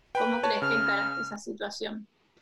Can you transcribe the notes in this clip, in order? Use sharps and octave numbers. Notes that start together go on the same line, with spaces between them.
B4 G5 B5
C#5 A5
C#3 F6